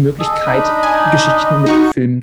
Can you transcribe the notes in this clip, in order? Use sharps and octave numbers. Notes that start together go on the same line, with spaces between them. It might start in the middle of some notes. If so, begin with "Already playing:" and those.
G#4 A4 D#5
D4 D#4 B5
G#5
D#4 F#4 C#6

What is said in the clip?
Möglichkeit, Geschichten mit Filmen